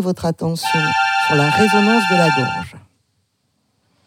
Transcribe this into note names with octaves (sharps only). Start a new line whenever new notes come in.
G5 A5 F6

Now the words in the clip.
votre attention sur la résonance de la gorge